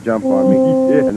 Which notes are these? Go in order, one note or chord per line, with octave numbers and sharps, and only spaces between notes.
C4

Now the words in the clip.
jump on me. Yeah. And